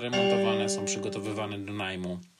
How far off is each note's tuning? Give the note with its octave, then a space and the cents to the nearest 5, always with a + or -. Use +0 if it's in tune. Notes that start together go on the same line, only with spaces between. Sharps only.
G3 +0 C#5 +0 F5 +40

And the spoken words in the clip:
remontowane, są przygotowywane do najmu.